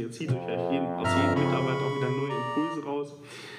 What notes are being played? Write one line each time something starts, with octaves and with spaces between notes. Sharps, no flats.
F2
G2 E5 A#5 F6
C#3 B5 C#6
D5 A#5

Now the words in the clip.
ihr zieht euch aus jedem Mitarbeiter auch wieder neue Impulse raus.